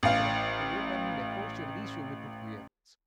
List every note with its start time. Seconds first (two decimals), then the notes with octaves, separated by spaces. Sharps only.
0.03 A1 F5